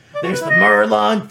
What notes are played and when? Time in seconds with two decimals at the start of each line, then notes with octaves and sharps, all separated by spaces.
0.15 D5
0.24 F#4
0.32 B4
0.41 E4
0.49 D#5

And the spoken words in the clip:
There's the Merlon